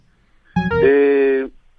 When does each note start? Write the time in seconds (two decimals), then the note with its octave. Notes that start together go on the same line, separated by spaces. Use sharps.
0.56 D#1 F3 F#3 G#5
0.71 F1 B1 E2 A#4